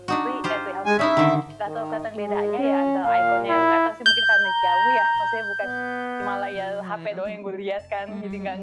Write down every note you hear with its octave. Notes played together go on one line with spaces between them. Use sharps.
D4 D#4 F#4
F4 G4 C5
G#3 G#5
C#4 D#4 E4 E5
D3 D#3
D#3
G#3
C#4
A#2 F5
E4
G6
A#5
B3